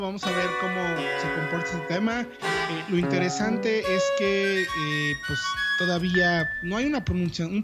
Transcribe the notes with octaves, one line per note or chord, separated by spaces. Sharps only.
F#4 B4 D5
C#3
E3 G#3 A3 G4
C#3
F#5
G3
B4
C#5
G6
A#6
C#6
A#6
F#6
C#6
G#6
A6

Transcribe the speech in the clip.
vamos a ver cómo se comporta este tema. Eh, lo interesante es que eh, pues todavía no hay una un